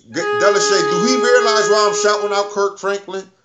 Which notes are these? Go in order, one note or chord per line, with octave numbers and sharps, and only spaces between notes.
G#4 G#5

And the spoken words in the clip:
Delisha, do he realize why I'm shouting out Kirk Franklin?